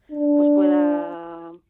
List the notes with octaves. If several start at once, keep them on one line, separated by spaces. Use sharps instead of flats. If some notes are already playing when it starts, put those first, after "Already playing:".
D4